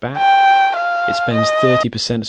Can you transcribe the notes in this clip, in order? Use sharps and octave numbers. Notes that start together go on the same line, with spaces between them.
G5
F5
D#5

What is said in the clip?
bat. It spends 30%